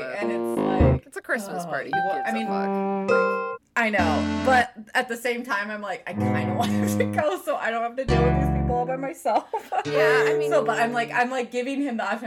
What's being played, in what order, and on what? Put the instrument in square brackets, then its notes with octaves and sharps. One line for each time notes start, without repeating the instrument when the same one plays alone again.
[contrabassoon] A#2
G#1
[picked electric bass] D#2 C3
[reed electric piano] G5
[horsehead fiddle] G3
[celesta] A#4 F6 [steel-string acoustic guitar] C5
[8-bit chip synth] F2 A3 D4
[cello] G#2 B2
G#2
[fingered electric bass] C#2 [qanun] E3 F#4 D5
[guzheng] D3 A3 D#4 F#4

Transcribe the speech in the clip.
And it's like it's a Christmas oh, party. Who uh, well, gives I mean, a fuck? Like, I know, but at the same time, I'm like, I kind of want him to go, so I don't have to deal with these people all by myself. Yeah, I mean- so, but I'm like, I'm like giving him the option.